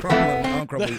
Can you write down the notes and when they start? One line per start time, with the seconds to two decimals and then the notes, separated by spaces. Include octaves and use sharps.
0.09 F2 E3 A3 B3
0.44 C4